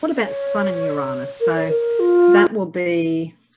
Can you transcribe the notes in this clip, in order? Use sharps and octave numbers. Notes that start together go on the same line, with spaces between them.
C#5
A#4
C#5
A#4
F4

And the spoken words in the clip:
What about Sun and Uranus? So that will be